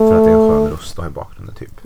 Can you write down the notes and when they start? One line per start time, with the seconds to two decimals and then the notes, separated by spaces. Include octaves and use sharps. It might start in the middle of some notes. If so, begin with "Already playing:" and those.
Already playing: A3